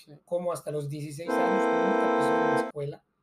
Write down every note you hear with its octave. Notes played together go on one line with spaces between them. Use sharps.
A#3 C4 E4 A4 B4 C5